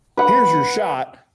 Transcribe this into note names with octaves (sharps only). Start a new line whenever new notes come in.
B4 F#5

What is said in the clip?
Here's your shot.